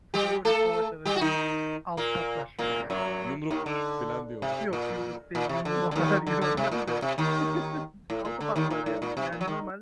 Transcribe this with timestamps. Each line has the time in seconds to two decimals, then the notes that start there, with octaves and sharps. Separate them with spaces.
0.14 G3 G4
0.45 A3 A4
1.05 G3 G4
1.16 F#4
1.21 D#3 D#4
1.97 A#2 A#3
2.59 A#2 A#3
2.90 F#2 F#3
3.50 D#2 D#3
3.66 D3
4.42 C3
4.73 A#2
5.35 A#2
5.49 C3
5.65 D3
5.91 D3
5.96 D#2 D#3
6.27 D3
6.41 D3
6.57 C3
6.72 A#2
6.87 A#2
7.02 C3
7.18 D#2 D#3
8.10 A2
8.25 A#2
8.41 D3
8.56 D#2 D#3
8.71 A#2
8.86 A2
9.02 A#2
9.17 C3
9.33 A#2
9.41 F#3
9.48 D#3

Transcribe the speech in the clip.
favori savaş aracım altı patlar. Yumruk falan diyormuşsun Yok şimdi. yumruk değil. Yumruğuma o kadar güvenmem de. Altı patlar ya. Yani normal